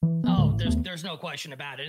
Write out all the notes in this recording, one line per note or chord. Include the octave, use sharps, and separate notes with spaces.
E3
F3 B3
D2 A2 D3 G#3
A1
D#2 A3 B3